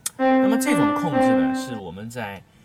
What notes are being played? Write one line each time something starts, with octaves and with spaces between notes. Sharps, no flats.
C4
D4
C4